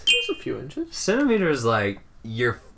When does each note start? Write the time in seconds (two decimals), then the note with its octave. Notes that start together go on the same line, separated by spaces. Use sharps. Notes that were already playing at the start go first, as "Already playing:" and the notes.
0.07 D#7 F7 G7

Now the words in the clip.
There's a few inches. Centimeters, is like your